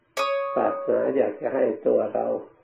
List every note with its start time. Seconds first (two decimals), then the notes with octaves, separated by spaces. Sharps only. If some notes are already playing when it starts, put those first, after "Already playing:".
0.17 C#5 D#6